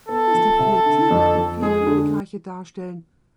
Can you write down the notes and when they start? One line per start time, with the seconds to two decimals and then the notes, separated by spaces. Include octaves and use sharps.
0.08 B3 A4
0.34 F3
0.59 C3
0.85 D3
1.11 F2
1.36 F2
1.62 G#3 G#4
1.87 D3